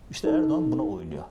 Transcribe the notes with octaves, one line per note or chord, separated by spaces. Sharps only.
D#4 A4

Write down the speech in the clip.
İşte Erdoğan buna oynuyor.